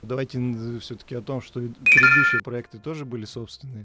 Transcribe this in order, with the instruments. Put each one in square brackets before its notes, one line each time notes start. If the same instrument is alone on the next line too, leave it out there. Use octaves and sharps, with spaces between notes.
[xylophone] D#7
D7
A6
F6